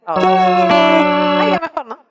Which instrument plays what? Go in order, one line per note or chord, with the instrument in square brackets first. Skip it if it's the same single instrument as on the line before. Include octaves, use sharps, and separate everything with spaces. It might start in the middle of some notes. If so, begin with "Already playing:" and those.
[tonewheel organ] F#3 C#5 E6
[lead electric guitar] D4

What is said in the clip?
Oh. Yeah. Ah, ya mejor, ¿no?